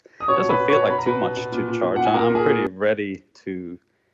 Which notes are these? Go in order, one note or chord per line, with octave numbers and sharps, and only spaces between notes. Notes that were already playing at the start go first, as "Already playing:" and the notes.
D#6
B2 C#5 C#6
B2
B4 B5
B2
C#5 C#6
B2
B2 B5
A#5
B2 B4 B5
B2
B2
A#2
A#2
A#2
A#2 F#5
G#5
A#2 A#4 A#5
A#2
G#4 G#5
A#2